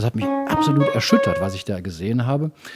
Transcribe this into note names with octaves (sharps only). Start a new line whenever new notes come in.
C#4
D#4
C#5
C#5